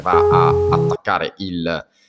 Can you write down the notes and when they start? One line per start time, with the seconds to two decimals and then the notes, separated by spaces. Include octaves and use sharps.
0.13 F2 G#4
0.31 C3 E3
0.51 F2
0.69 C3 E3